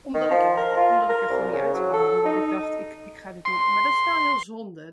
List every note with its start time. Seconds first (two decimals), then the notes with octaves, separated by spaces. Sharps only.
0.14 D#3
0.31 F3
0.57 A#4
0.77 F4
1.09 A#4
1.30 C2
1.53 C#3
1.74 F#3
1.94 A4
2.26 D#4
3.45 C6